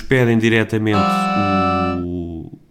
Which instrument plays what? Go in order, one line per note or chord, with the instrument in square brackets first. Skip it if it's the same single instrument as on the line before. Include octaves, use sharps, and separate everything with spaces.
[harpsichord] F3 G3 [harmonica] D5 F#5 E6